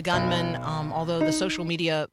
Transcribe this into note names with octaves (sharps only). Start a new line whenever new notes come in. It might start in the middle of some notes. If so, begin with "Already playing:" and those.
B1
D#4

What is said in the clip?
gunman, um, although the social media